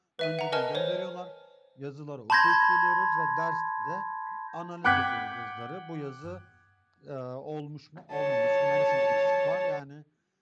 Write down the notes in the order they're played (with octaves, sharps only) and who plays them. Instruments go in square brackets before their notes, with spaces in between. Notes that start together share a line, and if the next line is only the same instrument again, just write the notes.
[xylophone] B4 E5 D#7
F#5 A#5
A#4 B4 D#5 G#5 A5 F6
C5 C#5
[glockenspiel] A5 B5 C6 G6 G#6 A#6
[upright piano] F#5 G5 D6 F#6 G#6 B6
[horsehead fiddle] C#5 A5